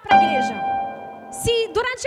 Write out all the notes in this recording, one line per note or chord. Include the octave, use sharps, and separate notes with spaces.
G5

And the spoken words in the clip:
para a igreja? se durante